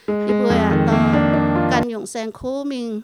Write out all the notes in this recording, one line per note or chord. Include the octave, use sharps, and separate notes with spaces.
G#3
G#3
F2
D#3
A#3
D4
D4
F4